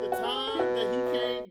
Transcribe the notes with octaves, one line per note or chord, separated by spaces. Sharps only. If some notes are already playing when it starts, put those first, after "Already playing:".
Already playing: B2
F#4
G#4
G#4
A4
E4
B2 F#4
D#5
D#5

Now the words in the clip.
the time that he came